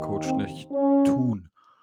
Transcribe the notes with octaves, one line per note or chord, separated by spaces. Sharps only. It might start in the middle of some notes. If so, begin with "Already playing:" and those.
Already playing: D#2 D#3
C4
C#4